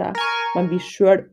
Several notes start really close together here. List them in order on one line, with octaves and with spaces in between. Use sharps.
A#4 G#5 C#6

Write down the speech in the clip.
det. Man blir sjøl